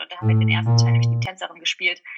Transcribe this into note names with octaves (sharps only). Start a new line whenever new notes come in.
A2
A#2